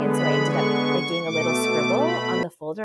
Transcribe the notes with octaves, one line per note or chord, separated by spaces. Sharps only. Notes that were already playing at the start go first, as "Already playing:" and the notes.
Already playing: D3 G#3 B3
B5
C#6
B2 A3 D6
B5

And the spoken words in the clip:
And so I ended up like doing a little scribble on the folder.